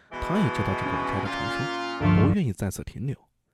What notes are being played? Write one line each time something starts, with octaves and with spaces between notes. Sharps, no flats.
B2 E3 G#3
C#4
A#2 F4 F5 F6
D2 G2 F3 A3 A#3 F4